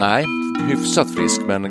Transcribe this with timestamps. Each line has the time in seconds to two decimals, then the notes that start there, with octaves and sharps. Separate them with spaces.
0.24 B3 E4
0.55 F3 D4
1.17 G#3 A#3 A4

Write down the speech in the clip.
Nej, hyfsat frisk men mm.